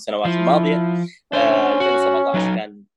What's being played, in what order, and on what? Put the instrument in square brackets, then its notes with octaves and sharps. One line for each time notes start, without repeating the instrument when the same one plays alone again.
[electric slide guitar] F3 [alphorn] E4
[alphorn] C#4 [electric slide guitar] D4 C5
[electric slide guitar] F#4
F#3 D#4